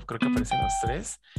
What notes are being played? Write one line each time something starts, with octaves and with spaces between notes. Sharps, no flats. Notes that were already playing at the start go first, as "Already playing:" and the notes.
B3
G5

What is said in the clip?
creo que aparecen los tres,